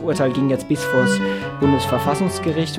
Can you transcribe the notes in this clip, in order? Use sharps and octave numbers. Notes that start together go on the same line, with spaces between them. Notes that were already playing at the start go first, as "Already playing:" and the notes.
Already playing: A2
F#3
C#4
E4
C#3 B4
G3
D4
C#3
F#2 A4
C#3
F#3 G4
F#2
D3